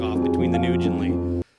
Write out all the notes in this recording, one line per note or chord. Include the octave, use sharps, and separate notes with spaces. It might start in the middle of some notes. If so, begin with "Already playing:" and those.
Already playing: F2 F#4
F2
G#4
F3
F5
F3
F2
F2